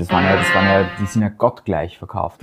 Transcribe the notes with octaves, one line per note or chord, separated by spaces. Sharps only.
F#3
C#3
F#3
F3